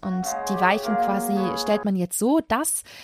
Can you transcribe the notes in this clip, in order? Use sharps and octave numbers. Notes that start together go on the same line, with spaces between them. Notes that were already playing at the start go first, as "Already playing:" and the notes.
F#4
C#3 G#3
G4
F#3 A#3 F4
G#4 B4 C#5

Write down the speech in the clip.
Und die Weichen quasi stellt man jetzt so, dass